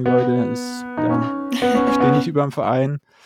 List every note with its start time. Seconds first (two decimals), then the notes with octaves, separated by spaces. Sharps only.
0.06 B3
0.97 D#4
1.10 C#4
1.62 B3
1.75 C#4
1.87 C#4
2.01 B3